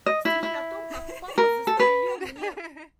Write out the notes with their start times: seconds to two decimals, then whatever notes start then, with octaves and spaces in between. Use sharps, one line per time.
0.06 D#5
0.25 E4
0.43 E4
1.38 A#4
1.67 A4
1.80 B4